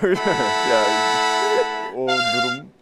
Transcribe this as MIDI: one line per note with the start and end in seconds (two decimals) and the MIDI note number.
0.16 1.88 57
0.16 1.88 64
0.16 1.88 78
0.16 1.88 81
0.16 1.88 83
2.08 2.55 77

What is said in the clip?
Öyle evet ya o durum